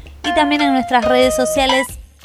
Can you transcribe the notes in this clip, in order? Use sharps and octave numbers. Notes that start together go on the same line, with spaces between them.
F4
F5
D#5
B5